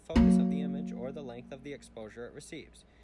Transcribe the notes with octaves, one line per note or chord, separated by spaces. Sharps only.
F#3 A#3